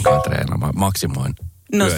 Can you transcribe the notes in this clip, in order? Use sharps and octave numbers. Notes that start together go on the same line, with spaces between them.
C5 E5 F#5 C#6